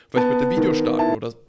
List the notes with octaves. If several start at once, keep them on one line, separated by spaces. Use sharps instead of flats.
B3 A5
D#3
E4 A5